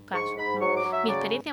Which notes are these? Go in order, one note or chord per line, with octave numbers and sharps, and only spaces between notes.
G#2 C#6
G#2 B5
F#3 C#6
D6
F#3
E5
C#3 D5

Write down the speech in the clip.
casos. ¿no? Mi experiencia